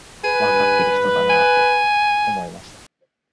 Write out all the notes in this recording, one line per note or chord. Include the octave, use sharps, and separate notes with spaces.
B4 G#5
G#5